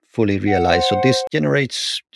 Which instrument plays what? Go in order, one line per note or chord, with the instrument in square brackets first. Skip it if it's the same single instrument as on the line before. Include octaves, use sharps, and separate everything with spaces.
[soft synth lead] F#5
[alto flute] C5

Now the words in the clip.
fully realize so this generates